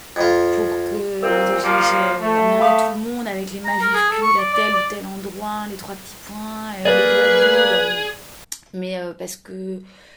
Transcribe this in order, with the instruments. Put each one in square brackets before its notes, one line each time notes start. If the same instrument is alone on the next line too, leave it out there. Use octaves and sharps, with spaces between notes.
[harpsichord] F2 F4
[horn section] A#2 C4 [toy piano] A#4
[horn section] F3 G3 A#3
A3
[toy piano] F5 B5 D#6
[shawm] A#5
A#4
G#4
A4
C#6
D5
D5
D5
[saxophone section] A#3 [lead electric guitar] G#4 [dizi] B4 [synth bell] D5